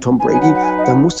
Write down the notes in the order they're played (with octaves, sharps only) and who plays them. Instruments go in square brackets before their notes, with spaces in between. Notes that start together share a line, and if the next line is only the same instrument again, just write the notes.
[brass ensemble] F#3 D#4 B4 [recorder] G#5
[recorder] G#5
F#5
F#5
G#5
D#5
F#5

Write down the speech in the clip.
Tom Brady, dann musst